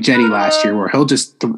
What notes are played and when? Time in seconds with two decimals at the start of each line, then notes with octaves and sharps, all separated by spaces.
0.14 B4
0.22 A#4
0.30 F4
0.38 D#4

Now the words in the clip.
Jetty last year, where he'll just